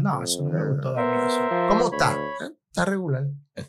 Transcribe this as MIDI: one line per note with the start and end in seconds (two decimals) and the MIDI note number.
0.13 0.74 41
0.97 1.49 59
0.97 1.81 70
0.97 1.81 72
0.97 1.81 76
1.51 1.89 53
1.92 2.27 38
1.92 2.37 73
1.92 2.37 83